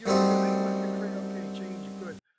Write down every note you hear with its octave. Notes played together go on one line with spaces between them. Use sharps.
F#2 G3 A3 C4 D#4